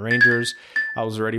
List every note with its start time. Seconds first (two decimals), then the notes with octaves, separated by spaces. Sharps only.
0.11 A6
0.21 G#6
0.31 A6
0.76 A6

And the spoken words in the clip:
Rangers. I was already